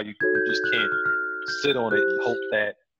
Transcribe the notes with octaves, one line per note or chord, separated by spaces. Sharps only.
D#4 F#4 A4 C#5 G#6
G6
G6
F#6
F6
F6
F6
G6
E4 G4 C5 F#6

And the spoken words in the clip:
You, you just can't sit on it and hope that